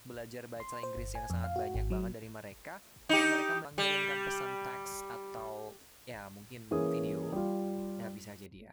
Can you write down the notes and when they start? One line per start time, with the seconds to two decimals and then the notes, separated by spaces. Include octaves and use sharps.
0.60 C6
0.83 C5
0.96 G1
1.15 G#5
1.30 F2
1.44 F5
1.56 F#4
1.74 G#1
1.90 F#3
3.09 D#4 G4
3.78 G3
6.71 E3 A#3 C#4 G#4 B4 D#6
7.32 G3 F4